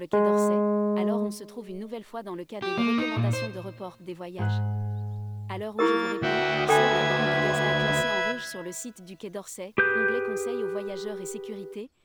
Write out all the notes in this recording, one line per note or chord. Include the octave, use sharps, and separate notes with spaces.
G#3
G4
A#3
D#4
A#2
C5
G#2 G#4 F#6
A#3 E4 G4 A#4 A6
D2 F#4 E5 F#5 G5
A4 B4 E5 G5 G#5 G#6
G4 G#4 B4 G6